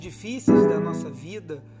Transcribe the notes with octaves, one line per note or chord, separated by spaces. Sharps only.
E3 G3 B3 E4 G#4